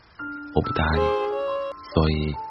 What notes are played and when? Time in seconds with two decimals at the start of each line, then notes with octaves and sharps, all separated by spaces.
0.93 G#4 C5
1.33 C#5